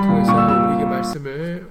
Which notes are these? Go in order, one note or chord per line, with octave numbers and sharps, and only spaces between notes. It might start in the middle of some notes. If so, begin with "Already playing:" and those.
Already playing: G3 B5
A#2
A#2 C#6
E6
A#2 E6